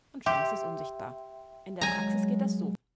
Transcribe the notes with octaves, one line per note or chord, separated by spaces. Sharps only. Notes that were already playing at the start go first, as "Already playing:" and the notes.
G4 E5 G5 C6
F#3 G#3 G#5 A#5